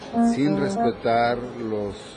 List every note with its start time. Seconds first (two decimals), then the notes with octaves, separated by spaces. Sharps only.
0.14 A#3
0.46 G3
0.77 A#3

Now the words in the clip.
sin respetar los,